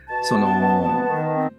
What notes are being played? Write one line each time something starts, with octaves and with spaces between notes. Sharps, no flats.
B2 A5
B3
B2
B3
D#3
C4